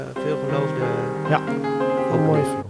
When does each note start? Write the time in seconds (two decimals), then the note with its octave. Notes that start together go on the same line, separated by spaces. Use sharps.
0.16 G3 C4 C5
0.49 D#3
0.82 G3 G#4
1.15 D#3
1.25 C4 C5
1.47 C#3 A#3 A#4
1.64 G#4
1.80 C4 C5
1.90 G#4
1.97 G4
2.13 C#3 G4
2.35 G#4
2.46 C#3